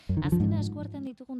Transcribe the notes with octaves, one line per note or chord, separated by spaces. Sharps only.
F#2
D#3
D3
F3
G#2